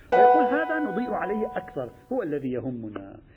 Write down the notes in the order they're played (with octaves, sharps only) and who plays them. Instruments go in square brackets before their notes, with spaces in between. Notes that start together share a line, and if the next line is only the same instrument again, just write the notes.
[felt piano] B4 F#5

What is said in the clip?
ويقول هذا نضيء عليه أكثر، هو الذي يهمنا،